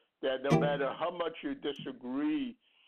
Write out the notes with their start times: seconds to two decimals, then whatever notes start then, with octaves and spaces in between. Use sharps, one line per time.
0.51 A#2 D#3 E3 E4 G4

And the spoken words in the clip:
that no matter how much you disagree